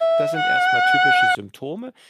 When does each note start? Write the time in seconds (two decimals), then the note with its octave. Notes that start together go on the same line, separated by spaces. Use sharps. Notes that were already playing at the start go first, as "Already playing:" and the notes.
Already playing: E5
0.36 F#5